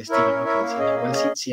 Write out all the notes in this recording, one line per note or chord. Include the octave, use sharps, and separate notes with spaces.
E4 A#4 C#5 E5
C#4
E4 A#4 C#5 E5
A#3
C#4 G#4 D#5
A#3
C#4 G#4 D#5